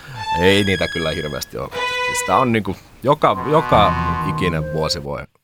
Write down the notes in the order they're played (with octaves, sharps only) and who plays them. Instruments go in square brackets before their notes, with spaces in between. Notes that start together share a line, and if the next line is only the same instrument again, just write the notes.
[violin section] A5
G#6
B4
[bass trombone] B2 [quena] C6
[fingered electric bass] E2 C3 F3
D2 D#3
[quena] C5